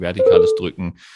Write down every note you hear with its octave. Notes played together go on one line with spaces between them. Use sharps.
C5
A#4
A4